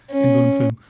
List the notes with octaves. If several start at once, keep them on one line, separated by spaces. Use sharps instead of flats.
C#4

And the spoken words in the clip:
in so einem Film.